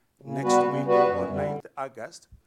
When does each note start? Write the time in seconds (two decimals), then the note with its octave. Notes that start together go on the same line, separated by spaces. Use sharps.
0.22 C#3
0.43 G3 B3 F#4 B4
0.63 C#3
0.85 G3 B3 F#4 B4
1.07 F#2
1.28 D3 G3